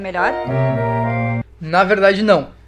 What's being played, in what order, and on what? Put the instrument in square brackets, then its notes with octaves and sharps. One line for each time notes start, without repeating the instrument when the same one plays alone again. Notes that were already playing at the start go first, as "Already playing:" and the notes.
[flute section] F4 A#4 D#5 F#5
[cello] C3 [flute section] G4 A#4 C#5 E5
[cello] A#2 [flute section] G4 A#4 C#5 E5
[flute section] G4 C5 F5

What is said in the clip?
melhor? Na verdade, não.